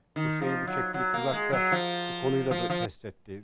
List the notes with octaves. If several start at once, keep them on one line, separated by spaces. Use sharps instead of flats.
D#3
F3
F#3
F#3
A#3
G#3
F#3
F3
F3
F3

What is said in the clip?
Rusya'yı bu çektiği tuzakta şu konuyu da test etti.